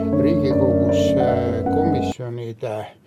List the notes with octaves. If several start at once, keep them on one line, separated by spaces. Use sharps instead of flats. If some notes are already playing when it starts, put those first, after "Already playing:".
Already playing: F#2 A3 E5
D3 C#5
D3
F#2 D5
F#2
A3 D5
F#2
F#5
F#2 E5
B3
F#2 F#5
G#3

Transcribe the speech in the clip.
Riigikogus komisjonide